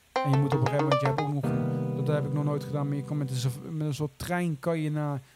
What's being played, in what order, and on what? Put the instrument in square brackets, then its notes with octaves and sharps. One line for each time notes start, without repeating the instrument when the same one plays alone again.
[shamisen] C4
A3
D#3
G#3
D#3
D5
A3
G#4
[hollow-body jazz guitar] C3 D#3 G3 A#3 B3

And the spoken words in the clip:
En je moet op een gegeven moment, je hebt ook nog een, dat heb ik nog nooit gedaan, maar je kan met een, met een soort trein kan je naar